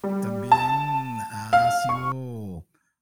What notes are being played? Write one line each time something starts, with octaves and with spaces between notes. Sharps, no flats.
G3
A5
F5
C#6